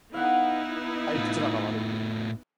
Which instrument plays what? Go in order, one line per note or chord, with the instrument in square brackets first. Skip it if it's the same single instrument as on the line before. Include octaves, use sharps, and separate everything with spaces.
[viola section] B3 D#4 E4 [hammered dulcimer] F5 F#5
[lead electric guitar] A2 F4